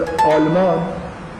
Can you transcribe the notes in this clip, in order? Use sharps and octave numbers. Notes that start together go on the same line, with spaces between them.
G#5
A5
B4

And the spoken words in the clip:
آلمان